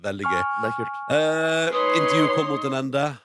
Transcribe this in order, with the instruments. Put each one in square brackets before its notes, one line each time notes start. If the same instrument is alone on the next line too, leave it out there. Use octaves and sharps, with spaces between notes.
[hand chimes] G#5 C#6 F6
[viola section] D#4 C#5 C6 [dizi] B4 [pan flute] D#6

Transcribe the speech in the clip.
Veldig gøy. Det er kult. Uh, intervjuet kom mot en ende.